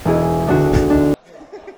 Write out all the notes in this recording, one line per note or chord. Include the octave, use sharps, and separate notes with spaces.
E1 E4 G#4
D2 D3 D4 F#4
D4